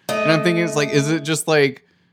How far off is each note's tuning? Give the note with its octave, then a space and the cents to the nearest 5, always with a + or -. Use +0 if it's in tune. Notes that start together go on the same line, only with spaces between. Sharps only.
A3 -25 D#5 +0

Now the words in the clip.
And I'm thinking, it's like, is it just like